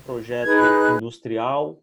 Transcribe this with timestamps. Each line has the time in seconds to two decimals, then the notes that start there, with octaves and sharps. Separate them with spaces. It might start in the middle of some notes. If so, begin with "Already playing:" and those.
0.42 D#4 G#4 B4 G#6
0.59 F#6
0.76 F#6